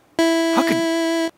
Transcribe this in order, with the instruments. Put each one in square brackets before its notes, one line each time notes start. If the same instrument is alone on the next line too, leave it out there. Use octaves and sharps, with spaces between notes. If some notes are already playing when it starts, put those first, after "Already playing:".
[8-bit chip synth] E4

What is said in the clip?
How could,